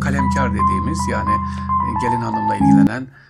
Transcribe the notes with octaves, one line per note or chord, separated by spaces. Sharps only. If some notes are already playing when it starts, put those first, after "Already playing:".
Already playing: E2 C3 E3 G3
B5
C6
B5
C6
C6
B5
A5
A#5
A5
F#2 D#3 G#3 C#4 G#5